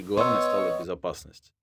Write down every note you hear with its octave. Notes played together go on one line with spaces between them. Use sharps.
B3 C#5 D#5 C6 C#6 E6